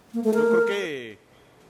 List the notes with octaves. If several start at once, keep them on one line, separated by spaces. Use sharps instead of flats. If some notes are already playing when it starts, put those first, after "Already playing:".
A#3
A3
A#4